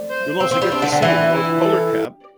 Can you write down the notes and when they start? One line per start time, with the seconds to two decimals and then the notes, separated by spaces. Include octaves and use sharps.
0.10 C5
0.40 C4
0.51 C4
0.62 G3
0.72 C4 D4
0.82 D3
0.92 D3
1.02 E3
1.34 E4
1.64 A4